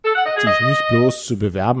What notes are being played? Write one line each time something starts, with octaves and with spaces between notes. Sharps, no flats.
A4
F#5
D#5
G#4
D#5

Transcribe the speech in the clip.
sich nicht bloß zu bewerben.